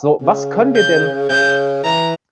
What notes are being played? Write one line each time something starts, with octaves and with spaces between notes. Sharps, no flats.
C#3
G6
C#3 G6
E3 A#5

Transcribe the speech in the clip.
So, was können wir denn